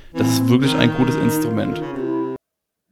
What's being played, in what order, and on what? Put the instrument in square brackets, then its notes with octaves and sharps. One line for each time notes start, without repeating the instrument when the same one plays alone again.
[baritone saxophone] E3 [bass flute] C4
[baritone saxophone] D#3
D#3
[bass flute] C#4
D#4
F4
[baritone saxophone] D3
D#3
C#3
[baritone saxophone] C3 [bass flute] F4
[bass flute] E4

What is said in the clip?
das ist wirklich ein gutes Instrument?